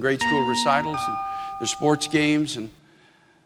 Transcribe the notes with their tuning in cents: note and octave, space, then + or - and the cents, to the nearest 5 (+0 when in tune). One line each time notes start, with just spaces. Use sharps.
A#3 +45 A#5 +0
G5 +0 D#6 -40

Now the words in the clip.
grade school recitals and their sports games and